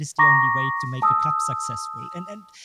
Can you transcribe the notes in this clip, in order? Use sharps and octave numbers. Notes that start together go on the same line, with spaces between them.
A#5 C#6 D6 A#6
A5 D#6 E6